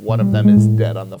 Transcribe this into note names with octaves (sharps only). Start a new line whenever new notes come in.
A#2
G3
A2
G#3
A2